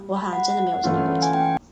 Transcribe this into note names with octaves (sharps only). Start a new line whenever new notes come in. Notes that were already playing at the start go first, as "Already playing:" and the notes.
Already playing: G3
B5
F#5
F#5
F#5
E3 A3 C#4 F4
G#5
G5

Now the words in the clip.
我好像真的没有这个过程。